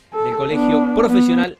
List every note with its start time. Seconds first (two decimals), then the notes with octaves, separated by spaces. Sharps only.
0.14 A4
0.51 B3 D4
1.08 B3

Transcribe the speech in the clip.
del Colegio Profesional